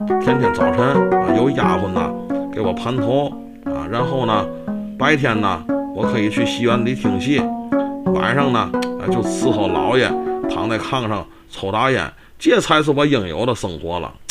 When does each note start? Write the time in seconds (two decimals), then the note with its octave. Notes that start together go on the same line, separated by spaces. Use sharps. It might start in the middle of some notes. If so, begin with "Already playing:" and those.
Already playing: G#3
0.10 F#4
0.27 B3 A#4
0.44 A#4
0.61 B3 C#5
0.78 B4
0.95 F#3 A#4
1.12 F#4
1.28 B3 E4
1.62 F#3 G#4
1.96 A#3 B4
2.30 C#4
2.64 A#3
2.98 C#4
3.32 A#3
3.66 C#4
3.99 E3 B4
4.23 B4
4.33 B3 C#5
4.68 G#3
5.02 B3
5.35 A#3
5.69 C#4
6.03 G#3 B4
6.37 C#4
6.71 G#3
7.05 B3
7.38 A#3
7.72 C#4
8.06 F#3
8.40 B3
8.74 B3 B4
9.08 F#3 F#4
9.25 E4
9.41 A#3 E4
9.50 D#4
9.59 E4
9.69 G#4
9.76 C#4 F#4
10.10 A#3 F#4
10.26 F#4
10.43 C#4 E4
10.60 E4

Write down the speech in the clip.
天天早晨啊，有丫鬟呐给我盘头，啊，然后呢，白天呢，我可以去戏院里听戏，晚上呢，啊，就伺候老爷，躺在炕上抽大烟，这才是我应有的生活了。